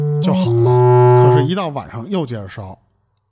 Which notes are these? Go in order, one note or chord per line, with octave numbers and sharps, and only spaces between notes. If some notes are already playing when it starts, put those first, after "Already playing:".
Already playing: D3
F#3
A#2
B2